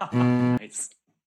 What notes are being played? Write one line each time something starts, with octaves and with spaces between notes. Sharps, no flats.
B2